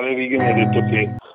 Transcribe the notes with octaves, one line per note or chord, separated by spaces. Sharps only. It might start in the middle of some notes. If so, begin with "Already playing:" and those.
G#2 B2 F#5 A#6